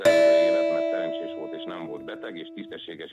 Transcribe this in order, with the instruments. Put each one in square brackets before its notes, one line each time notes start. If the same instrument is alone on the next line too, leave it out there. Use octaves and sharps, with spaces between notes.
[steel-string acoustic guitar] E4 [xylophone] D5